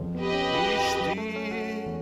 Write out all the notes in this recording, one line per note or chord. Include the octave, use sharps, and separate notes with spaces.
G4 B4 D#5